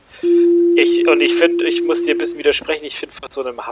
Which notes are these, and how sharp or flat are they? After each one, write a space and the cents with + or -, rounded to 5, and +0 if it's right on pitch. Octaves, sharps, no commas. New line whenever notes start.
F4 -25